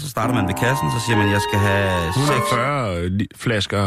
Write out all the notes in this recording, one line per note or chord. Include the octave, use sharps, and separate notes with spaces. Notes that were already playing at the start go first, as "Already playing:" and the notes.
C2
A#5 C6
G#4 G#6
F#4 G4 A5
G#3 A#3 D5 C6 C#6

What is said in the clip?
Så starter man ved kassen, så siger man, jeg skal have seks 140 li- flasker.